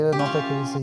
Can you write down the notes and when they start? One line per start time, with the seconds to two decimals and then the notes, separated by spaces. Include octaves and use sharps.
0.12 G4
0.19 C#4
0.26 F4